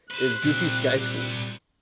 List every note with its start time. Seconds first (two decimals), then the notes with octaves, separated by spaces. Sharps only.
0.11 B4 C5 F#6
0.44 A#2 G3 C4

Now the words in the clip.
is Goofy Sky School